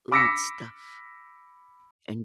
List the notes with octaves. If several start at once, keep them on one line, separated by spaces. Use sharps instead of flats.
B5 D6 E6 A#6 B6 C#7